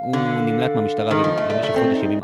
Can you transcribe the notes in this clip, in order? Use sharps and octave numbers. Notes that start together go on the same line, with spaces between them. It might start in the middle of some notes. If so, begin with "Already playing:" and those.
Already playing: F5
D3
D#3 D#5
F3
A3
A3 D5
A3
C4
D#4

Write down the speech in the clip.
הוא נמלט מהמשטרה ב- למשך חודש ימים